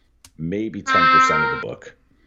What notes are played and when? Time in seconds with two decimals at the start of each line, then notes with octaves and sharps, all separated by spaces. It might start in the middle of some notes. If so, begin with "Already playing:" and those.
0.88 C4
1.26 A#4